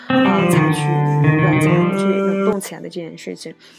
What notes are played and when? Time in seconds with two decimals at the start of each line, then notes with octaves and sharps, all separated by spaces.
0.10 C4
0.25 G3
0.38 F3
0.53 D#3
0.67 D3
1.24 D#3
1.39 D#3
1.53 D#3
1.67 F3
1.81 G3